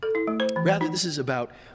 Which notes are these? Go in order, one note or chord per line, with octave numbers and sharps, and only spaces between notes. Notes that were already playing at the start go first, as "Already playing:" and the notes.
A4
E4
A3
C5
E3
D#4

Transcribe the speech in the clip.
Rather, this is about